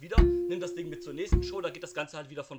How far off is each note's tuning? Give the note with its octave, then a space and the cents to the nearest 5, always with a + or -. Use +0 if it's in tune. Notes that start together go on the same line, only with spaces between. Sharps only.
F4 +5
F4 +40